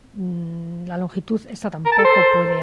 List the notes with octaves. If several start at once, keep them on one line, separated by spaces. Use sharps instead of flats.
A#4
A5
A4
C5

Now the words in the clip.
Mm, la longitud, esta tampoco puede